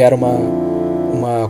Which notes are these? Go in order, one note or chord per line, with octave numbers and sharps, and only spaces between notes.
F2 D3 F3 C4 E4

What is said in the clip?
era uma, uma